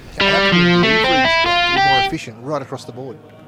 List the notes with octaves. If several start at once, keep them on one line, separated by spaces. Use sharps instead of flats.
G3
F3
A3
C4
E4
F4
G4